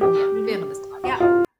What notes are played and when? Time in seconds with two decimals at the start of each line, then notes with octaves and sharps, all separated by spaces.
0.01 G4
1.04 F#4
1.20 F4